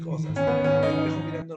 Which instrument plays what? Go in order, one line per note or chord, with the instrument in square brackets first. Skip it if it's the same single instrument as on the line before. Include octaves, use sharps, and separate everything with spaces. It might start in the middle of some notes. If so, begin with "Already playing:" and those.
Already playing: [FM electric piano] E3
D#3
G#2
[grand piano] C#4
[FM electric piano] G#2 [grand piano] B3
[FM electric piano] D#3 [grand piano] C#4
[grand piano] D#4